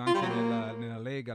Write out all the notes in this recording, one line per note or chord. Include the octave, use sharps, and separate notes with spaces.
F4
G3
F#3
A#3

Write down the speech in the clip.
anche nella, nella, Lega